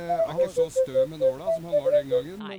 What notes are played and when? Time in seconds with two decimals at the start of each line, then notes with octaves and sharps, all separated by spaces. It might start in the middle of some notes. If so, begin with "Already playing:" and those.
0.09 F5
0.17 E5
0.37 C5
0.57 B4
0.76 C5
0.94 C5
1.21 C5
1.46 E5
1.72 D5
1.85 C5
1.91 D5
2.11 B4